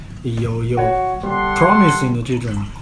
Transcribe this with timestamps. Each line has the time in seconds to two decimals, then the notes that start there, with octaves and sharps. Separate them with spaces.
0.77 F#4 C#5
1.23 G3 A4 F#5 C6